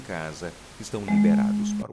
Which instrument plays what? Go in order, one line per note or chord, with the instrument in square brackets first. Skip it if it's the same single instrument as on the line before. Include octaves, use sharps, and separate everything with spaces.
[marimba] G#3